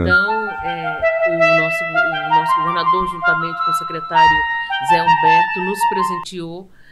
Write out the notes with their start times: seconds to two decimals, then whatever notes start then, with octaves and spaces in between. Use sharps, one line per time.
0.09 F6
0.28 A5
0.47 G5
0.65 G5
0.83 F5
1.02 E5
1.20 E5
1.38 E5
1.94 F5
2.12 G5
2.30 A#5
2.48 C6
2.67 D6
2.85 C6
3.04 C6
3.22 F5
3.40 E6
3.59 E6
4.14 A#5
4.70 G5
4.88 A5
5.06 A#5
5.24 A5
5.80 A#5
5.98 C6